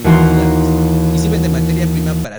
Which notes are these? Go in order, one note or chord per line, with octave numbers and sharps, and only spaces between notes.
D#2 E3 F#4 A#5 C6